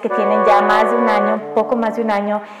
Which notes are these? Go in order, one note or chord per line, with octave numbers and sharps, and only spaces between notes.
F#4 B4 C#5 D5
D3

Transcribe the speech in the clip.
que tienen ya más de un año, poco más de un año